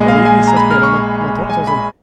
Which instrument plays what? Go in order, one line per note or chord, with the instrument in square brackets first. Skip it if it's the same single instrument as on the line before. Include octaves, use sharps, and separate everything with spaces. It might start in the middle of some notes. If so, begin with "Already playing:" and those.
Already playing: [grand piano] A#1 A#2 G#3 D#5
F5
G#5
A#5
B5
F6
C#6
G#5
B5